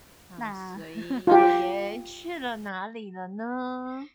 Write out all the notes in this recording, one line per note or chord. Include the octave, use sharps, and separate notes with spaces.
F4 G4